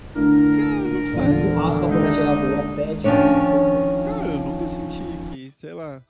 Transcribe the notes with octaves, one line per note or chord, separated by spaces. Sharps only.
D3 A3 D4 E4 A#4
E1 A#1 D3
D#2 G#3 A3 D#4
D#3 F3 C#4 D4 C#5